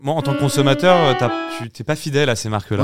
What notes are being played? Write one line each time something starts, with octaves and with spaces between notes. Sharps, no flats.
C#4 D4
D4
F#4 G4
E4 G#5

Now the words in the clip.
moi, en tant que consommateur, tu t'es pas fidèle à ces marques-là.